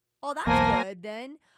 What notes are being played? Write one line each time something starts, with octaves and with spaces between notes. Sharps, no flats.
B1 E2 A#3 C5 G#5 A5 A#6